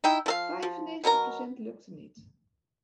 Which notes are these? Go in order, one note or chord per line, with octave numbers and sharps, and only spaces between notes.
D#4 E4 G5
F3 A4 F5
F3
B2 F#3 A#4 A#5